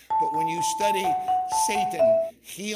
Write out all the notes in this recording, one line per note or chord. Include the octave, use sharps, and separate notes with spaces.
A5
A5
A5
A5
F#5
F#5
A5
F#5
E5